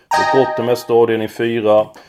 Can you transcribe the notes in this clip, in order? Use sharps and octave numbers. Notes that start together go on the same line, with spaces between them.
D#5 G5 G#5 A#5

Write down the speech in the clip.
För Gott Gott hästar avdelning 4.